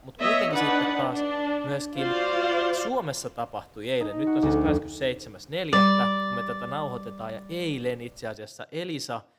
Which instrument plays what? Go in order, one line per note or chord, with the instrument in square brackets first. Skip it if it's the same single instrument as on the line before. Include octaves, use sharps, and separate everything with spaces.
[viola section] B3 C#5 D#5 E5
D4 D#4 B4 F#5
D4
F4 F#4 C5 D5 F5
[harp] D#4
F#4
D2
F2
[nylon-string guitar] G3 [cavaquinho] D5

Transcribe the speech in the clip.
mutta kuitenkin sitten taas– myöskin Suomessa tapahtui eilen, nyt on siis 27.4., kun me tätä nauhoitetaan, ja eilen itse asiassa Elisa